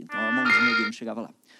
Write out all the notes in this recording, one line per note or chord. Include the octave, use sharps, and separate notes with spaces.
D4
A#4 D#6 F6 C7